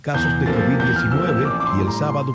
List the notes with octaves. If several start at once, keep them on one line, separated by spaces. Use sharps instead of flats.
E2 G6
C3 F3 A#3 A6
E2 G6
F6
C3 F3 A#3 E6
E6
A1 D6
D6
C6
A2 G3
A#5
C6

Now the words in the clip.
casos de COVID-19 y el sábado